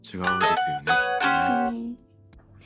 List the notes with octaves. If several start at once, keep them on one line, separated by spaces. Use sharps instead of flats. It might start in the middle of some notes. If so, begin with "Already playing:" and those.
G4 F#6
G#4 A4 D#5 E5
F#5
B4 C#5 F#5 D#6
C#4 G4 C5 F#5